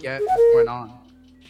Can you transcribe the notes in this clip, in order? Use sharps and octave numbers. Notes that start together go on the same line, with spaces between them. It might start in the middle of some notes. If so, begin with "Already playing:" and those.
G#4
F#5
A#4